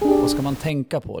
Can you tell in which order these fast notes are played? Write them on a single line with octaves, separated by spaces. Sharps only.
G#4 D4 G4 D5